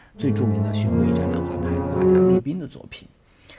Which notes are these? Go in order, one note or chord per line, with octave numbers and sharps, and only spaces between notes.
G#2 A3
F2 C#3 A#3
B3
F2 C#3
F#3